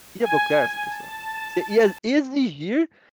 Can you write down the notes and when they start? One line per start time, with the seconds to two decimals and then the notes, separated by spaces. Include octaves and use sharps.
0.25 G#5
0.92 A5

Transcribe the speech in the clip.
ia bloquear essa pessoa. Você ia exigir